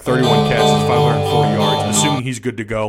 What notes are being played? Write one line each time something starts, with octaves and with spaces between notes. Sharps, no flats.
D2
D3 G#3 D#4 G4
D2
D3 G#3 D#4 G4
G2
D3 G3
G2
D3 G3
G#2
D#3 G3 D4
G#2
D#3 G3 D4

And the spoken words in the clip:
31 catches, 540 yards, assuming he's good to go.